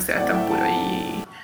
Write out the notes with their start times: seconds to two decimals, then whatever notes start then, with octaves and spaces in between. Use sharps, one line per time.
0.16 A2 E3 A3 C4 D5 F#5
0.33 E5 G5
0.50 F#5 A5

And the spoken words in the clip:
sea, están puro ahí,